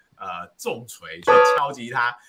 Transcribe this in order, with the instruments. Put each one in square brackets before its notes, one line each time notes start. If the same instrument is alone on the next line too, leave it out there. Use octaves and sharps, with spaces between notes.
[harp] B4 D6 F6 [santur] C#5 A5 D#6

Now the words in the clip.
呃重锤去敲击它。